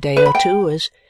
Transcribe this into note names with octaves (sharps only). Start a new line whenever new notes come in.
B4
B5
G5